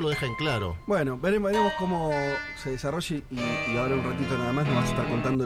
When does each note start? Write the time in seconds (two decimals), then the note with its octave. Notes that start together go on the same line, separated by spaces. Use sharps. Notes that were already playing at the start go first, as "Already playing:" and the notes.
0.12 C6
1.53 D#4 D5 A#5
2.11 D4
3.36 D#3 D5
3.84 F2
4.21 F4
4.64 B2 E3 G#3
4.99 D3 D#3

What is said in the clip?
lo deja en claro. Bueno, veremos, veremos cómo se desarrolla y, y ahora un ratito nada más nos vas a estar contando